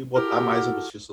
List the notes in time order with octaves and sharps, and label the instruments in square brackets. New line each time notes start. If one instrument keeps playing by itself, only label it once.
[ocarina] E4 [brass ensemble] F#4 A4 [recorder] G4 [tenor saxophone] A#4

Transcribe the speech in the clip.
e botar mais na Justiça